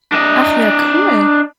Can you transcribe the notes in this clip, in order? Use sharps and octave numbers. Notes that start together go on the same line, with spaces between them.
D4 D#5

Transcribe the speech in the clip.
Ach ja, cool.